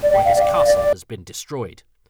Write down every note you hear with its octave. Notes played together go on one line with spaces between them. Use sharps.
D5
G5
F5
D5
D5